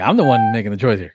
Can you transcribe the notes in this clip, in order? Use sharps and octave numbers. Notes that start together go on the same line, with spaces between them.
G5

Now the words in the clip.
I'm the one making the choice here.